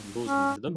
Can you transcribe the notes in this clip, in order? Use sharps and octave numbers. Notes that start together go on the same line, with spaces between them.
C#4